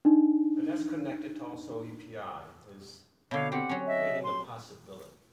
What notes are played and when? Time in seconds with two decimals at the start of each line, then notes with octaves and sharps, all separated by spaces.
0.05 D4 D#4
3.31 B2 D3 C#5 F5
3.52 C4 G4 F#5
3.69 F#3 C#4
3.87 D#5 E5
4.23 C6